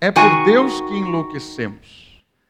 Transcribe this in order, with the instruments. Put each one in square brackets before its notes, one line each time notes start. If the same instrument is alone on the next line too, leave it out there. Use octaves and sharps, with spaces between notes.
[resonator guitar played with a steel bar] D#3 F#4 G#5